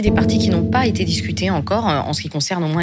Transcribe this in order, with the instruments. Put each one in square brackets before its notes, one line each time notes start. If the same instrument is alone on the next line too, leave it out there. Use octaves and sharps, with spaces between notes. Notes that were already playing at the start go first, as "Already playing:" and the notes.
[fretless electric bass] F2 G#2 A3 A#3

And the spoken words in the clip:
des parties qui n'ont pas été discutées encore euh, en ce qui concerne au moins